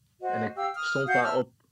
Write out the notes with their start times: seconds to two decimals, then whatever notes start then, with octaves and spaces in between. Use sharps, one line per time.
0.21 F#4 C5 D#5
0.56 G4 F5 E6
0.75 D#6 F6
1.07 F#4 F5 F#5 G6
1.23 E5 A5 E6 F6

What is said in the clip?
En ik stond daar op,